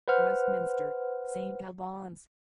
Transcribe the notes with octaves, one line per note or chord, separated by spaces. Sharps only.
B4 C5 F#5 F6